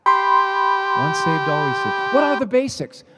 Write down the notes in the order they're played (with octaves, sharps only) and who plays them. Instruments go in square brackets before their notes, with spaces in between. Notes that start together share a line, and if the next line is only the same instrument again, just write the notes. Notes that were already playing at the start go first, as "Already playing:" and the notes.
[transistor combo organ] G4 [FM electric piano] B5 C6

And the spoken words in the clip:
Once saved, always saved. What are the basics?